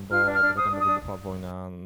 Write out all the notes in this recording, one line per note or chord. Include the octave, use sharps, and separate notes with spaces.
F4 F6
D4
F6
D4
C5 D#6
D4
D#6
D4